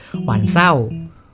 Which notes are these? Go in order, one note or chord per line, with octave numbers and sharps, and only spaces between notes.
E3 F#3
F3 G3
F3 G3
E3 F#3
E3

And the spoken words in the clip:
หวานเศร้า